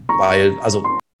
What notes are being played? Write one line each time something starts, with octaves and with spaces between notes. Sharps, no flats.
A#5 C#6
C6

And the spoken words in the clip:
weil, also